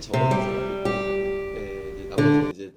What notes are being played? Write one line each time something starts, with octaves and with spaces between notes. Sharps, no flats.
C3
G3
G4
D3